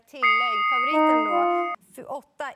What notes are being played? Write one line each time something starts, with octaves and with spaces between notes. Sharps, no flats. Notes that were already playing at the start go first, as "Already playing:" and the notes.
D#6 C7 C#7
D#4
F4